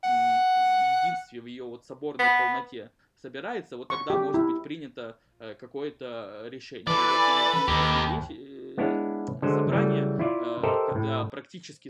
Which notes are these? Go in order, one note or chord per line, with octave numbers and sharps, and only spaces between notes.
F#5
B3
C#6
G4
E4
E3 A4 B4 D5
D#2 D#4 G4
G#3 B3 D4 E4 C#5 F5
D3 F#3 G#3 A4 C5
C#3 E3 F#3 G3 A3
E4 F4 D5
G4 A4 A#4 C5 D#5 E5
A2